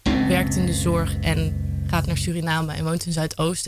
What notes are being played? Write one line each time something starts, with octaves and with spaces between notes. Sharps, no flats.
F#1 C#2 B2 C4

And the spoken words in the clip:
werkt in de zorg en gaat naar Suriname en woont in Zuidoost.